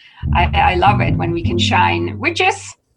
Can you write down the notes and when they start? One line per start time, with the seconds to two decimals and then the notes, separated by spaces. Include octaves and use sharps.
0.23 E1 D2
0.87 G2 B2
1.06 G#1 D3 E3 C4
1.44 G2 G#3 B3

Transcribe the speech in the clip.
I, I love it when we can shine, which is